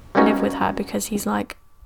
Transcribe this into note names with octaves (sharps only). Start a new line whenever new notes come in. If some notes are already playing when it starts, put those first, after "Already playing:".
G3 A#3 B3 C#4 D#4 F#4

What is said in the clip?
live with her because he's like